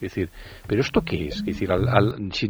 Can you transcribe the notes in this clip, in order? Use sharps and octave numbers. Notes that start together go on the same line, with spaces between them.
C#3 E3
E3
F#3 G#3
D4
F#2 B2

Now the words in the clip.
decir, ¿pero esto qué es? es decir, si